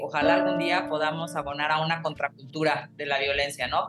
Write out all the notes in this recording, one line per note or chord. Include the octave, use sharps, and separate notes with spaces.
D4 C#5 D#5 E5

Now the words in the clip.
ojalá algún día podamos abonar a una contracultura de la violencia, ¿no?